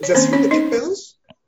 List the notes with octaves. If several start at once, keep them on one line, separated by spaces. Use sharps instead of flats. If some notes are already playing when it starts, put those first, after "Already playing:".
C#5
D#3 A#3 C4 C#4 C5
C#4 C#5
D#4 D#5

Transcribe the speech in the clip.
O sea, sí me metí en pedos.